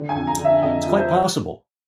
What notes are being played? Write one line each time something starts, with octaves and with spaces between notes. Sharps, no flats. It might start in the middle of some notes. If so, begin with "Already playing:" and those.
Already playing: D3
G#5
F2
A#5
D3
E5
F2 D#5
F3
C5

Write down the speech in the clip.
It's quite possible.